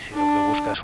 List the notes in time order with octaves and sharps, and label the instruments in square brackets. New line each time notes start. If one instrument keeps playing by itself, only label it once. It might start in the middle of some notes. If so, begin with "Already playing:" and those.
[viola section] D4